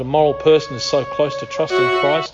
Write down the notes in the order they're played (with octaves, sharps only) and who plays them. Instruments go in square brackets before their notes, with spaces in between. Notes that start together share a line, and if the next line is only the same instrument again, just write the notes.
[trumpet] C#5
[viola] F#4 [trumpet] E5